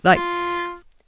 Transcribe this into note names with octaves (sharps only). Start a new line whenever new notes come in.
F4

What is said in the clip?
Like